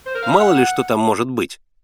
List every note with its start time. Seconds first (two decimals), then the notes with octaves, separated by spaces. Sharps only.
0.06 C5
0.15 A#4
0.23 F5
0.32 E5
0.40 F#5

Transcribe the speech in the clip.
Мало ли что там может быть»,—